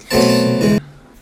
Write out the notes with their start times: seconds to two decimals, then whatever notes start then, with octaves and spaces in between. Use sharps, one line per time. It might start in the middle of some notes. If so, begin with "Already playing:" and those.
0.11 B2 F#3 A3 C4 A5
0.20 G#5
0.30 A5
0.61 E3 G#3